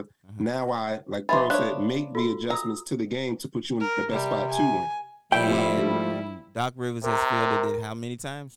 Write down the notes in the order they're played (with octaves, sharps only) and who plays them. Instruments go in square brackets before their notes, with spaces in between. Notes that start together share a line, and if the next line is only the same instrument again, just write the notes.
[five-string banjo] F3 D#4 G#4 [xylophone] B4 E5 A6 [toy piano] B5 C6
[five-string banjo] D4 C#5 [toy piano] A4 C5 F5 [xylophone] F#6
[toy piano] F4 F#4 [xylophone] A4
[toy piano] A#4 D#6 [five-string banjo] A#5
[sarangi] A#4
[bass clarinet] C3 [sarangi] G3
[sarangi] G#5
[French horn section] F3 A3 [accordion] G3 [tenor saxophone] E4 [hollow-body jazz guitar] G5
[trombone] C3 [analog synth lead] A#4